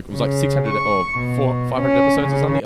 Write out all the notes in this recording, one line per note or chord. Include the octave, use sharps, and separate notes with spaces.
C#3
C#6
B2
C#4
C#3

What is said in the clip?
It was like six hundred or four five hundred episodes or something.